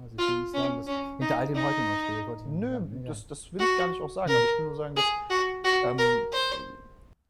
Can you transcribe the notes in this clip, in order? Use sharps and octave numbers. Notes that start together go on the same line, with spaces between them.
F4
C#4
C#4
D#4
D#4
F#4
A#4
G#4
F#4
F#4
A#4
C5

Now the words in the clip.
Also ich will nicht sagen, dass ich hinter all dem heute noch stehe. Nö, sagen. das, das will ich gar nicht auch sagen, mhm. aber ich will nur sagen, dass ähm,